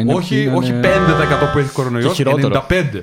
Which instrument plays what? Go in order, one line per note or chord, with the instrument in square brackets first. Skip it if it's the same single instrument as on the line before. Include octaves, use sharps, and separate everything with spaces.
[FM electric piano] C2 D#3 E3 [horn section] F#2 [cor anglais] C4 [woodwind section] D5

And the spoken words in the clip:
Είναι, όχι, είναι... όχι 5% που έχει κορονοϊός, 95%.